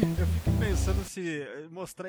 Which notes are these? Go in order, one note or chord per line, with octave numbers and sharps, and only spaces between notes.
E3
E2
D#2 A2 E3 G3
C2 F#2